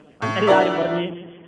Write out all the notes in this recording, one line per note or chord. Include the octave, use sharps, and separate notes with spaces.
A2
D4 E4 F#4 A#4 D5 E5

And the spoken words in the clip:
പണ്ടെല്ലാവരും പറഞ്ഞ്